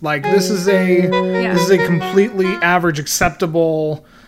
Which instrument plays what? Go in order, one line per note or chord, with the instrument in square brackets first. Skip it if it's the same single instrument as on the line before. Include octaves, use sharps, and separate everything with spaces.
[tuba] F#3 [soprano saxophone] G#4
[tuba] F#3 [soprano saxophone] A#4
[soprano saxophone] B4
A#4
B4
A#4
F#4
F4